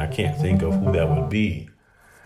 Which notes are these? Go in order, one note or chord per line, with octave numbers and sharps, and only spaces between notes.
C3
D3
D#3
G3
G3
C3
D#3
D3
C3